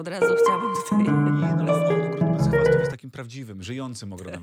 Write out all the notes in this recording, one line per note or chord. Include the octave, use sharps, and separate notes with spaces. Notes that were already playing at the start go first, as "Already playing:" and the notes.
A#4
C6
G#3
D3
E3
D5
G#4
E3
C#2
A#4
B4